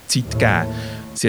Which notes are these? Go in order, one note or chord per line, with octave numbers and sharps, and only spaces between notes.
D#2 A2